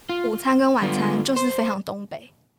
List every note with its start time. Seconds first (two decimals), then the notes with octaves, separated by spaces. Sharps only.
0.09 F4
0.82 D3 G3 B3 F4
1.36 C5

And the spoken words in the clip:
午餐跟晚餐就是非常东北，